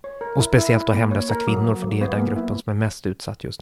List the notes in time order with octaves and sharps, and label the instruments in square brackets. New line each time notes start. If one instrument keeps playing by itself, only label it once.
[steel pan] C#5
A#4
E4
E4
E4
A#3
C#5
A#4
F#3
F#3
F#3
B3
A#3
E4